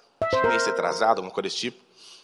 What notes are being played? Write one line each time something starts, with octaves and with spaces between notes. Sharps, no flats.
E5
C5
A#4